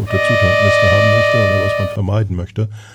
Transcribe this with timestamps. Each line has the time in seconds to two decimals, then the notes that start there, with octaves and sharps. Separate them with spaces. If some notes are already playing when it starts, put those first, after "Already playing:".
0.10 D5 D#5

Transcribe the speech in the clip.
auf der Zutatenliste haben möchte oder was man vermeiden möchte.